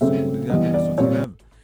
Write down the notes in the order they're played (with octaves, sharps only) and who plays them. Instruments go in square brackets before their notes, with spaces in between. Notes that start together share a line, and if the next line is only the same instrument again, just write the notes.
[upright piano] C#3 F#3 A3 C4 E5
E3 G3 B3 D#5
D5
A#2 G3 C4 C#5